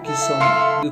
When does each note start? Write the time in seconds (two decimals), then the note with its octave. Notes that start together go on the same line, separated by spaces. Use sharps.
0.07 A4
0.40 F5 C6 C#7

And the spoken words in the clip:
que, são, do